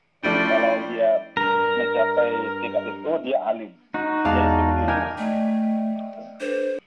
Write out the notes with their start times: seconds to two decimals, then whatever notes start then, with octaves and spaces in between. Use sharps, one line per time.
0.23 F3 G3 A3 C#4 D4 E4 C5 D5
1.37 G2 A#4
3.94 D#4 F#4
4.25 E2 G#3 D5 F5 A5
4.88 D#4 G4 A#4 G#5
5.18 A3 D5 D#5 G5
6.40 D4 A4 B4 C5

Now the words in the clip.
kalau dia mencapai tingkat itu dia alim, dia itu berilmu.